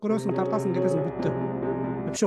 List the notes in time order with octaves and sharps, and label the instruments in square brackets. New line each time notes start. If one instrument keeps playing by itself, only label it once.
[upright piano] C3
F#3 C#4 G#4
C3
F#3 C#4 G#4
C2
C3 F3 G#3
C2
C3 F3 G#3
C2